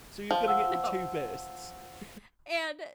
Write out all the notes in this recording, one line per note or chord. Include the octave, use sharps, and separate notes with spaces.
F3
F#5 E6